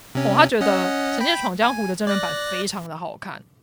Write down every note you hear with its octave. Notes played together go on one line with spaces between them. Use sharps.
C3 C#4
C#4 D#5 F#5
G5 B5
G#5
D5 F#6 A#6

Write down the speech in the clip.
哦，他觉得《神剑闯江湖》的真人版非常的好看，